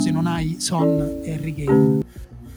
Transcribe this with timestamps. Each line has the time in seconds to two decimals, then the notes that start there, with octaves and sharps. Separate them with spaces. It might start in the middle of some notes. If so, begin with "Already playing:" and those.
Already playing: G3 B3 D4
0.79 C#4 E4 A4 D5
1.67 D3 A3 C#4 G4